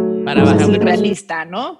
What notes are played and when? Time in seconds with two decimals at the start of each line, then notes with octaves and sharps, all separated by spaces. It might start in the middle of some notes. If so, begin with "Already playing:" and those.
Already playing: F#3 A3
0.35 G#2 F#3 G#3 A3 E4
0.66 G#3
0.81 F#3 A3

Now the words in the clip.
para pues, así realista, ¿no?